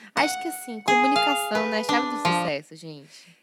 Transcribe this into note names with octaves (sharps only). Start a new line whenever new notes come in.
F#5
G#4
F5
B4
D4
F3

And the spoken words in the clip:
Acho que assim, comunicação, né? A chave do sucesso, gente.